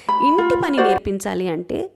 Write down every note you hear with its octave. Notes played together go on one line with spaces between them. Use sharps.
B5
F4
F#4 C5 D5